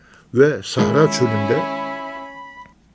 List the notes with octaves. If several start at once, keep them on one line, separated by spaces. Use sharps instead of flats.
D#3 F3 G#3 C#4 E4 B5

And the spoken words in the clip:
ve Sahra çölünde